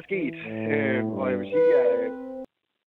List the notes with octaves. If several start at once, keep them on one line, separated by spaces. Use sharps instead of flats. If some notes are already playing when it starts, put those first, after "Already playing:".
E3
A2
G2
B4
C4